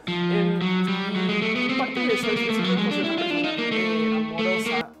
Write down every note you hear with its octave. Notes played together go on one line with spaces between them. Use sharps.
F3
F#3
G3
F#3
G#3
A3
B3
C4
B3
B3
A#3
A#3
A3
F3
F#3
G#3
D4
E4
F4
D4
D#4
A#3
A3
A3
A#3